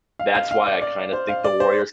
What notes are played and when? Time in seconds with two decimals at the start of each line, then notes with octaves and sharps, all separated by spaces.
0.19 F5
0.35 F5
0.51 F5
0.66 D5
0.82 D5
1.13 C5
1.29 F5
1.44 D5
1.60 C5